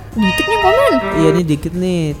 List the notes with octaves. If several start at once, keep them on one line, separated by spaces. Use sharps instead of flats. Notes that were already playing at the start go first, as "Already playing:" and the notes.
D#5 A#5
E5
G3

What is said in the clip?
Dikit nih yang komen. Iya ini dikit nih.